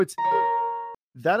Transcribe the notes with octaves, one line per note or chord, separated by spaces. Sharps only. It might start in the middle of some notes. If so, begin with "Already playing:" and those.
A#5
C#5
A#4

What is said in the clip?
it's that